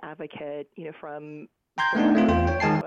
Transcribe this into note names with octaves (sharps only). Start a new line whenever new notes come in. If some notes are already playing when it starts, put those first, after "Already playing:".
G5 A#5 C6 G6 G#6
A3 B3 D4 D#4
A3 C4 F4
E2 F4 G5
C#5 G5
D#3 G#3 G#5 A5 C7